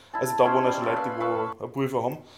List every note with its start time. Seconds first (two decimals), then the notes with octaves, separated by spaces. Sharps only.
0.13 E4 A5
0.45 C#4 E4 C5 D#5
0.63 G3
0.82 A4 F5 B5
0.96 B4 E5 F5
1.20 B4 C#6 E6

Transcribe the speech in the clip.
Also da wohnen schon Leute, die wo ein Pulver haben.